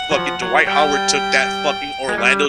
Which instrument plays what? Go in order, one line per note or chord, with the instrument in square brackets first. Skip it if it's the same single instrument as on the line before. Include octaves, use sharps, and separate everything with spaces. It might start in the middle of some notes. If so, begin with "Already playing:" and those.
Already playing: [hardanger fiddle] F#5
[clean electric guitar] F#3
F3
F#3
[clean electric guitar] G3 [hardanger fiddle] G5
[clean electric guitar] G#3
G3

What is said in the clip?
fucking Dwight Howard took that fucking Orlando